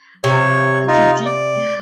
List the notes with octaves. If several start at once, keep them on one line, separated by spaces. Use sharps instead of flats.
C3 C#5
D#4 F4
D5